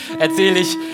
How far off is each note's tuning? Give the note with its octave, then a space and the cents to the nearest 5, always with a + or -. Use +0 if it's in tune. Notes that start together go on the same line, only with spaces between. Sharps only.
E4 -30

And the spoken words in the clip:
erzähle ich